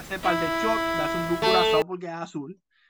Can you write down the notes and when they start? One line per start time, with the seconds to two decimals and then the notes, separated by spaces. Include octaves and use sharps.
0.23 E4
1.42 A3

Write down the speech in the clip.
darse par de shots, darse un blue curazao porque es azul.